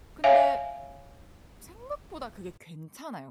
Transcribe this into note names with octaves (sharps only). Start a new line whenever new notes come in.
C#5 E5 F5 G#5